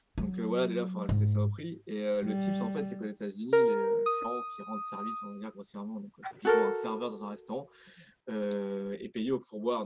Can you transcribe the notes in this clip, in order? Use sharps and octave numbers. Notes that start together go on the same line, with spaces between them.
F#3
G#2
G3
A#4
D#6
F#4 A4 A#4